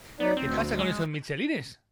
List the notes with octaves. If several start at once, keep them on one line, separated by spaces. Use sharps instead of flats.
F#3 B3 D#4 D5
D2 C4
G#3